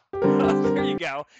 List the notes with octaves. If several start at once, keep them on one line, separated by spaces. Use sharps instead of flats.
G4
D3 G3 C4 A#4
G4
A#4
G4